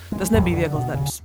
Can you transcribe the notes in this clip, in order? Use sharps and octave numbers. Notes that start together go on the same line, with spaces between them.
G#3
F2 F#3
D3
B2
C#3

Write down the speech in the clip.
tas nebija viegls darbs.